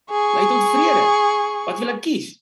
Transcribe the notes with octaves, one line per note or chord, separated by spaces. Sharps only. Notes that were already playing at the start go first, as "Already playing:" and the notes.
G#4 C#6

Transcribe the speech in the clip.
lei tot vrede. Wat wil ek kies?